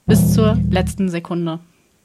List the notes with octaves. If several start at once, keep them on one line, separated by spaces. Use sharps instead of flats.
D#1 A#2 E3 G3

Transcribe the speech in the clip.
Bis zur letzten Sekunde.